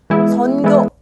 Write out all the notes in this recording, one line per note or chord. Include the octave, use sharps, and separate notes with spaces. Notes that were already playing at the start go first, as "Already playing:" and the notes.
E3 G#3 B3 E4
E3 G#3 B3 E4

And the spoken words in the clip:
선교.